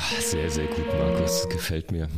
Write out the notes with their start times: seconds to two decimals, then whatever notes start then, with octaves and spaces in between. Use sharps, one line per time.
0.11 A3 A#3 A#4
0.88 F3 C#5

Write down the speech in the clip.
sehr, sehr gut, Markus. Gefällt mir.